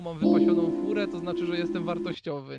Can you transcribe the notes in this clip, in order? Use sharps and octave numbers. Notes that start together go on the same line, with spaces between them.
G#3 C4 D4 E4 F4